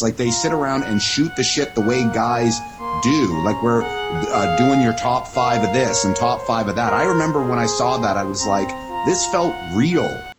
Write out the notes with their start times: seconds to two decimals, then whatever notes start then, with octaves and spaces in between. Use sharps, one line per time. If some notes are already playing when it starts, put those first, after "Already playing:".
0.25 F4 A#5
0.76 F#5
1.27 F#5
1.78 A#3 F#5
2.28 G#5
2.80 A#3 C6
3.30 C#4 A#5
3.81 G#4 F#5
4.32 F5
5.33 A#4 F5
5.85 C#5
6.36 C5
6.87 A#4 C5
7.37 G#4 C5
7.88 C5
8.39 C4 A#5
8.90 F4 A#5
9.41 F#5
9.92 F#5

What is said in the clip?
like they sit around and shoot the shit the way guys do. Like we're uh, doing your top five of this and top five of that. I remember when I saw that, I was like, this felt real.